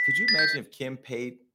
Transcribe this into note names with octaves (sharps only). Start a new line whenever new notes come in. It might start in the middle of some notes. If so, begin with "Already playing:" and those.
Already playing: B6
A6
G6